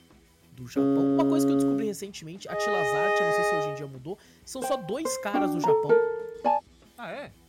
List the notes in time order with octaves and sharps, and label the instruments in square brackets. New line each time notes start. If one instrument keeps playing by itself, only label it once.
[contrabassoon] C#3
[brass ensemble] G#4 D#5
[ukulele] C5 G5
C5
D4 F#4 G5
A4 A#5
A4 A#4
D5 G#5 A5